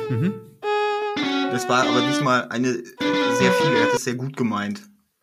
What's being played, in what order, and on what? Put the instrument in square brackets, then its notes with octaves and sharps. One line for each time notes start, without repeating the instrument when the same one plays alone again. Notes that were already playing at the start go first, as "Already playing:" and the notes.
Already playing: [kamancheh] A4
G#4
[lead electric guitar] D4
[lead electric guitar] C#4 [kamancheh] F#4
[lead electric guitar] D4
[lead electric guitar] D4 [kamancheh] B4
[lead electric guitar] D4
C#4
F#3
E4
D4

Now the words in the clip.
Mhm. Das war aber diesmal eine sehr viele. Er hat es sehr gut gemeint.